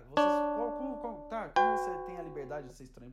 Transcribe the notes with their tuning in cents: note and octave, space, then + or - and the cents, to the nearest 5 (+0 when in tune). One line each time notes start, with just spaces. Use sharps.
D4 +0 C#5 +15
F#4 +0 B4 +45 G5 +30